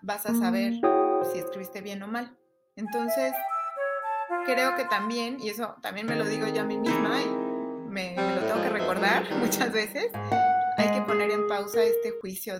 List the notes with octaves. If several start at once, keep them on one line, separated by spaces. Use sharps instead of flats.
A#3
E4 F#4 G#4 C#5 G5 D#6
C5
G#5
E5
G5
E6
C#5
A5
F4
C6
D#3 G#3 C4 A#4
E3 D#4 E4
G3 C4
A2
G#2 F3 G#3
F2 F#3 B3 D#4 C5 E5
F#2 F3 G#3
E2 D#3 F#3 G3
G#2
F#5
G#3
G#4
A#4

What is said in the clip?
vas a saber si escribiste bien o mal. Entonces, creo que también, y eso también me lo digo yo a mí misma y me, me, lo tengo que recordar muchas veces, hay que poner en pausa este juicio